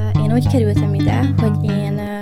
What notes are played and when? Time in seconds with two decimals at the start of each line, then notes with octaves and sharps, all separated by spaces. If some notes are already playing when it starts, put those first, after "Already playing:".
Already playing: G2
0.15 D3
0.45 G2
0.76 D3 D4
0.99 D4
1.08 G2 C4
1.23 C#4
1.38 D3
1.46 G#3
1.68 G2 G3